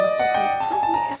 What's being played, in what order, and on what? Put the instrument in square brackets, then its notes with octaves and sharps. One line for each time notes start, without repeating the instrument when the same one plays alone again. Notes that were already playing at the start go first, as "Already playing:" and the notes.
Already playing: [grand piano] D5 D#5
F#5
G5
A5
G#5
A5
A#5